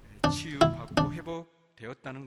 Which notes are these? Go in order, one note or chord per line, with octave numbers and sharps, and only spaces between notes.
D4
E4
D4